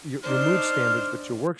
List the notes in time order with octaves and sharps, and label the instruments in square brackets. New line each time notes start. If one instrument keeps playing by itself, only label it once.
[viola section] D4 D#4 [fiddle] C5 [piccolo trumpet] F6